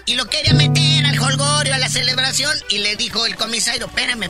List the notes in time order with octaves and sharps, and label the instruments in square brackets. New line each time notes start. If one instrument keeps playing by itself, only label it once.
[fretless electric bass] A2 D3 B3